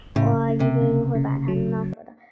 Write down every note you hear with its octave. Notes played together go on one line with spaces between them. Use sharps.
A2 C#3
C#3
C3
C#3
C#3
F#3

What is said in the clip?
我一定会把它弄到手的。